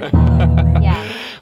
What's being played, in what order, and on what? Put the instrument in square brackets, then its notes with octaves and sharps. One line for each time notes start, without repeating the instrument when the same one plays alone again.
[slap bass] D#2 A#2 E3